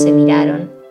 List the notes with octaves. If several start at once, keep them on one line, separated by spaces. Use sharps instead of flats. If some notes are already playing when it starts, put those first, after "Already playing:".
Already playing: D3